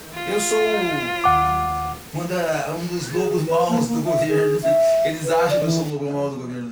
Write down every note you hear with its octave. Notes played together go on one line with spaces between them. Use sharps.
F4
D#2 F#5 D6
G#4
B4
A#3
A#3
E5
G#4
E5
B4
D5
E3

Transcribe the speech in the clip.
Eu sou um, da, um dos lobos maus do governo. Eles acham que eu sou um lobo mau do governo.